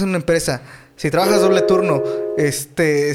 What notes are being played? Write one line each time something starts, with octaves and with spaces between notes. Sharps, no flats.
F4 F#4 G#4 C5 D#5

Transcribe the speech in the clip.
en una empresa, si trabajas doble turno, este,